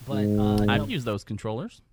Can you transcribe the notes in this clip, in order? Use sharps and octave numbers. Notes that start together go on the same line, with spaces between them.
G#2